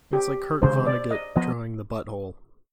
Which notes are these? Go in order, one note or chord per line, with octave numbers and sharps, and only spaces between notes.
G4
C3 D#3 G#3 D4 C5
D5
D#5
F3 B3 D#5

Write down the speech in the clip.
It's like Kurt Vonnegut drawing the butthole,